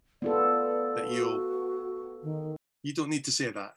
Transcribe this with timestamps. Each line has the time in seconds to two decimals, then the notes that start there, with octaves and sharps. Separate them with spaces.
0.22 B3 F4 A4 D5
1.08 F#4
2.23 D#3